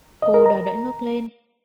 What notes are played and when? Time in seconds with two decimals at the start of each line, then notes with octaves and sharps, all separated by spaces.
0.22 D#5
0.34 A#4
0.46 A#5